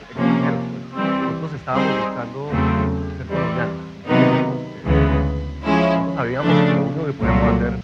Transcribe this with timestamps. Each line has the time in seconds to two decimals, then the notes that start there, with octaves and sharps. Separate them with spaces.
0.16 C3 F3 A#3 C#4
0.94 E3 G3 C4
1.73 G3 C4 D#4 G#4 C5
2.51 E2 C#3 F#3 A3 C4
3.29 E3 G3 C4
4.07 C3 D#3 F#3 B3 D#4
4.85 D2 C#3 E3 G#3 B3
5.64 F3 G#3 C#4 E4
6.42 C#3 F3 A3 D4
7.20 C2 A#2 F#3 A3